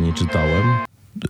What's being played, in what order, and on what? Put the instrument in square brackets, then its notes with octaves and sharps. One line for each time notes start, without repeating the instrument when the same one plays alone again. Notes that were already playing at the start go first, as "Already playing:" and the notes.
Already playing: [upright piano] A#2
A#2
[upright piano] A2 [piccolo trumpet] C5
[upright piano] A#2
A#2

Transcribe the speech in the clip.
nie czytałem.